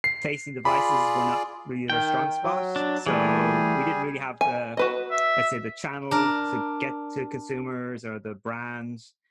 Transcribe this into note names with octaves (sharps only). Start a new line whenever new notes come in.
C7
F4 G#4 D5 B5
D#3 G5
F#3
D4
E3 G3 A3 G#4
G#5
F#4 B4 D#5
E5
D4 A#4